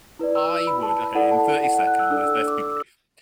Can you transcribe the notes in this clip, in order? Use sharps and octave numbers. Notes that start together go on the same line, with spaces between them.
E4 B4 D5
E6
B5
A5
E4 A4 D5 F#5
A5
F#5
F#5
F#6
E6
D4 A4 D5 E6
D6
E6